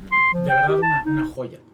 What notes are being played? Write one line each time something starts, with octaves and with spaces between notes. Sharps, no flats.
C6
F3
G5
G4
A5
D#4